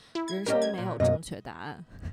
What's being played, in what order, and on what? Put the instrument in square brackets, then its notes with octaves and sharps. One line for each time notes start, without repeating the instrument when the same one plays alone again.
[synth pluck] E4
G#6
[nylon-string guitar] G3 G4 D#5 [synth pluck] C#4 A#4
[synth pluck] G#6
[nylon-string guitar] A#2
[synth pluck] F#2 B2 A#3 [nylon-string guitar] D#5